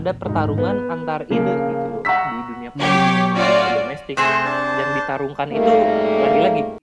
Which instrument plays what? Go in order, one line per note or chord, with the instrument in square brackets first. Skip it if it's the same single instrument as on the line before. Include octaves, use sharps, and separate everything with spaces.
[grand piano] G#2 D#4
B3
C#3 F3 A#3
F#5 A#5 C#6 E6 B6
[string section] F#3 G4 C#5
C#4 F4 F#4 D5
[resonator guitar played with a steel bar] C3 C4 G#4 [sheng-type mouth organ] A3 G5 C#6
[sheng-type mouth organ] D4 C5 A5
[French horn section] F2 G#2 G3 A3 A#3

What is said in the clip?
ada pertarungan antar ide gitu dok di dunia politik hmm. uh, domestik yang ditarungkan itu lagi-lagi